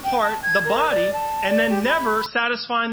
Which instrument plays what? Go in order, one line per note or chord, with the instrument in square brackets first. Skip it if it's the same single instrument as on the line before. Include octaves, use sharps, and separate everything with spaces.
[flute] G5
A5
G#6
A#4
D5
A5
D5
G4
B5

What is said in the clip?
part, the body, and then never satisfying